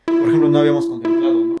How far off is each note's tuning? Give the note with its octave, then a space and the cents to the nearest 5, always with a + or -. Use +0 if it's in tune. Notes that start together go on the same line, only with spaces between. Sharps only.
E4 +30
E4 +30